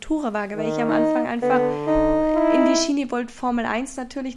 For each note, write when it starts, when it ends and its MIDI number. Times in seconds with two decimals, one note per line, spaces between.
0.56 1.08 51
0.88 1.22 63
1.42 2.22 50
1.42 1.70 59
1.87 2.80 63
2.35 2.89 64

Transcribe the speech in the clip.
Tourenwagen, weil ich am Anfang einfach in die Schiene wollte Formel 1 natürlich.